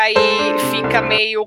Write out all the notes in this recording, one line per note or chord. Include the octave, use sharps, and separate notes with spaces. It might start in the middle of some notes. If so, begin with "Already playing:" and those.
G#3 A4 C5
D4
C3
C2